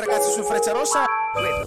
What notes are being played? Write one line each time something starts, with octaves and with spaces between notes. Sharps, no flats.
G#4 B4 C#5 F#5 G#5
G#4
A#4 G#5
A5 B5 C#6 E6 G6 G#6
A5 D7
B4 D5 D#6 D7 D#7 F#7